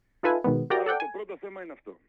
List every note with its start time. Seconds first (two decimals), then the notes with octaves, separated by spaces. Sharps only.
0.23 D#4 F4 A4 B4 E5 G#5
0.44 B2 D#3 G#3 B3
0.70 F#4 G4 A#4 D5 G5 A#5
0.86 A4 D5 F#5 G5
1.00 G#5